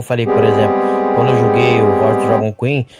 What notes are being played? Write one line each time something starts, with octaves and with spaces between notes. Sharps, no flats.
G3 G#3 B3 C4 G4 G#4